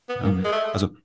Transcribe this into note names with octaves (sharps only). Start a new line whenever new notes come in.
B3
A#3
G#3
A3